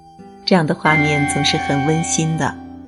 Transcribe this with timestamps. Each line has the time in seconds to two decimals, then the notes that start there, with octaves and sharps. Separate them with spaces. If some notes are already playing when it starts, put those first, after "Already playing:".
0.85 F2 D4 F#4 G5 F6 C7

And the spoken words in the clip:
这样的画面总是很温馨的。